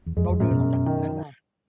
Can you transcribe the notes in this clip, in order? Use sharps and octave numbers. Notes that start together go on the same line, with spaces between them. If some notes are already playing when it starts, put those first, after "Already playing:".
E2
F2 G#3
F2
F#2 A2
B2
F#2
D#3